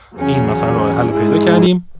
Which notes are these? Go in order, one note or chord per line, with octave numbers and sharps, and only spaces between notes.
E2 C#3 F#3 C#4
G#2 G#3 E4 G#4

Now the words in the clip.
این مثلا راه حل رو پیدا کردیم.